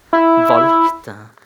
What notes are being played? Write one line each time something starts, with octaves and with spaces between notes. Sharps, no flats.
E4